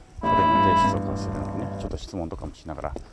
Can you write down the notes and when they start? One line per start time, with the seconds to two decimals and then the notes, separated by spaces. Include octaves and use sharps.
0.23 A1 E4
0.55 G2
0.84 G2